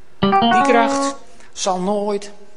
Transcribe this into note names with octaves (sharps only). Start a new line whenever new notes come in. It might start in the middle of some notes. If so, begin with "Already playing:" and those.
G3
G4
A#3
F#4
C#4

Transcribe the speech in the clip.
Die kracht zal nooit